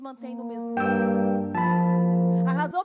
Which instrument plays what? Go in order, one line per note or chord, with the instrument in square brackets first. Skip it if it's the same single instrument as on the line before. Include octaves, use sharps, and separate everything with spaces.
[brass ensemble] A#3
[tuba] G2 [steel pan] G5 E6
[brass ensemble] F#1 E2 A#3 [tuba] F3 [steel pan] A5 B5